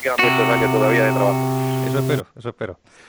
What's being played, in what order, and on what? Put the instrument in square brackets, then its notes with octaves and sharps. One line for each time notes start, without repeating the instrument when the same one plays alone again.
[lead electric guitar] C3 F#4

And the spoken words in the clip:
quedan muchos años todavía de trabajo. Eso espero, eso espero.